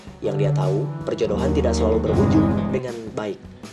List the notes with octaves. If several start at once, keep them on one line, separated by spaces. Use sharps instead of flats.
D3
E3
D#2 F#3
G1 E2 C3 G#3